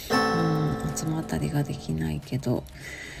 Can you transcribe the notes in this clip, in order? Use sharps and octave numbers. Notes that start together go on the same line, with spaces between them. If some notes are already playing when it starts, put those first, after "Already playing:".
A1 D3 C4 A5 C#6